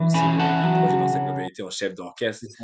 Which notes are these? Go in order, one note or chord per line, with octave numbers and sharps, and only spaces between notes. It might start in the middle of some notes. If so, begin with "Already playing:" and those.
Already playing: E3
C#4 G#5 B5
E3 F#5 A5
F#3
C#3
C#3